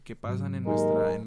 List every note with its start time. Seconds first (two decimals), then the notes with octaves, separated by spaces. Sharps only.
0.25 G#2 F#3
0.66 D#2 G#3 A#4